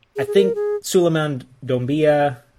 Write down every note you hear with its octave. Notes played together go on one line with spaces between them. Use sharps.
G#4
G#4
A#4
G#4